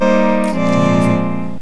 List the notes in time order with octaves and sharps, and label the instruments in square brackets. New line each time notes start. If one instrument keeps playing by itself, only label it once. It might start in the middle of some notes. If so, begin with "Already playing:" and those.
Already playing: [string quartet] G3 A#3 D#4 C5
A#2 F3 G#3 C4 D5